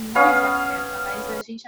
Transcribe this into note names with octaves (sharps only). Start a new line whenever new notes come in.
B3 C#4 F5